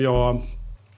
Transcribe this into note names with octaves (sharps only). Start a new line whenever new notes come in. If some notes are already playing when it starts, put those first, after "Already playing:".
E1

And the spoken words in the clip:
jag